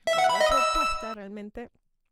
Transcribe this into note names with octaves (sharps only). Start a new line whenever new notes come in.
E5
F#5
B5
D#5
E6